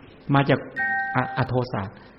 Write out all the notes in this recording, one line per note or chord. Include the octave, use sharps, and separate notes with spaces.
G5 G6 A#6